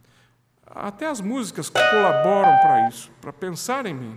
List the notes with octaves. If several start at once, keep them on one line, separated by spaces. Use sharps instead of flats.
D#5 E5 F#5
G5